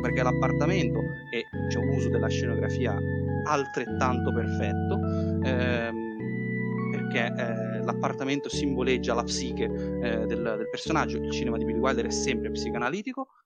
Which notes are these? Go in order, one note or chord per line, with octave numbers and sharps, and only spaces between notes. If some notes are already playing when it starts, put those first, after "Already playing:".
Already playing: D2 C#3 E3 B3 B5
A5
F#2 C#3 G#3 B3 G#5
A5
B5
A5
A5
G#5
F#2 E3 A3 F#5
E5
A5
B2 F#3 A3 B5
C#6
F#5
E5
E5
E5
A4
D2 D3 F#3 A4
A4
A4
G#4
B4
D2 D3 A3 A4
G#4